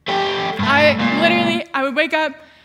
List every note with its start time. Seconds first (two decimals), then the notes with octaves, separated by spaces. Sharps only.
0.08 A3 G4
0.59 G2 A3
0.99 C#2 A#2